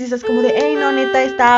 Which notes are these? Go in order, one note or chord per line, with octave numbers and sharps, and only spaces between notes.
A4
G4